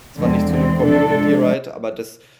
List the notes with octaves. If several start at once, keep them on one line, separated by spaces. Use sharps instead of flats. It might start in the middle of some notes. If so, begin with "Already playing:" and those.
E2 D3 F3 G#3 C4
E3 G#3 C4
C3 F3 A3 D4 A4
F3 G#3 D4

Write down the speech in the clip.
Zwar nicht zu einem Community Ride, aber das